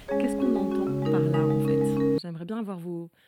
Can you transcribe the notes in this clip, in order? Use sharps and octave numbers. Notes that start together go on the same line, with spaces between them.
G#3 C#4 G#4 C#5
G#3
C#4 F#4
G#3
C#4 F#4
C#3
G#3 D#4 A#4
C#3
G#3 D#4 A#4
G#3
C#4 A#4
G#3
C#4 A#4